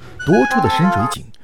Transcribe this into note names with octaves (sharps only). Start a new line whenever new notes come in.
F#6
G#5
C4
A4
F4
G#4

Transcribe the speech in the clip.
多处的深水井，